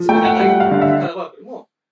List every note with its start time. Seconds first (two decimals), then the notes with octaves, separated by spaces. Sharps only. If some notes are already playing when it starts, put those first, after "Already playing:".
Already playing: F3
0.09 A3 G5
0.25 F#5
0.40 G3 F#5
0.60 F5
0.71 D3
0.82 E5